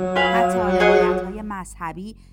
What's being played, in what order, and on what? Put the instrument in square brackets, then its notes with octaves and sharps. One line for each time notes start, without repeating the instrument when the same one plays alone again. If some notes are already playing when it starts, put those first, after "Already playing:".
Already playing: [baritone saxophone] F#3
[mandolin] F4 B4 F5 G#5
G#4 D#5 F#5